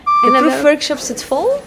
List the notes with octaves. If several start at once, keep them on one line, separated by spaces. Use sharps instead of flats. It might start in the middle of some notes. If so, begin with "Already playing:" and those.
D6